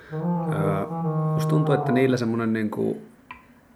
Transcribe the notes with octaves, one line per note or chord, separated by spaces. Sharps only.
D#3
F3
E3
D#3
D#3
E3
D#3
D3
C#3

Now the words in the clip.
Öö, musta tuntuu, että niillä semmoinen niin kuin